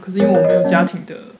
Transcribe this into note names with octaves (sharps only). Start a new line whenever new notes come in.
F3 B3 A#4 C#5
A#4 C#5
D#5
A#4 C#5
F#3 A#3 C#4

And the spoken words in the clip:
可是因为我没有家庭的